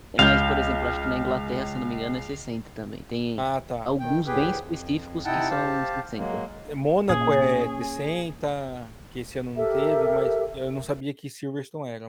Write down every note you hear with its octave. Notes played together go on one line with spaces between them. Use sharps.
C#2 F5 G6
D#3 G5
D2 A2 G4 G#4 B4 G5
F2
C3 D#4 E4 F#5 G5 A5
G4 C5 F5 A5
F#3 G#3 A#3
A#2 C#4 G#4
G4 A4 A#4 E5